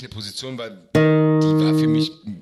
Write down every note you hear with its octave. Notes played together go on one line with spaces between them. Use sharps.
D#3